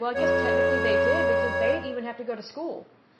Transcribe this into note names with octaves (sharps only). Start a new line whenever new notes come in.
F2 C#5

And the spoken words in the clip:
Well, I guess technically they did because they didn't even have to go to school.